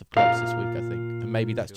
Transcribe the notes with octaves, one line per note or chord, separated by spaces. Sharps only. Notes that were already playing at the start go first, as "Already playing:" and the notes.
A#2 F4 F5 A#5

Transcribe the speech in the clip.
of clubs this week, I think. And maybe that's Sure.